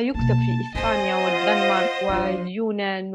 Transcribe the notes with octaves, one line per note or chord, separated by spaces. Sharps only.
B2 A#3 A5
C4 C5 D#5 G#5 D#6
F4 F#5
F3 D4 F4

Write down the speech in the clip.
يكتب في إسبانيا والدنمارك واليونان